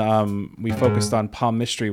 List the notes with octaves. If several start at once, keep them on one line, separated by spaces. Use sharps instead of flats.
A2
C3
G#2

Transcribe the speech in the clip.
um we focused on Palmystery,